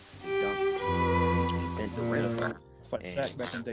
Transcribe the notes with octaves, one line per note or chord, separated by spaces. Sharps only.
G4
F2 B4
A#2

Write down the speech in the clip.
he dunked and he he, he bent the rim. It's like, it's like And, Shaq back in the day.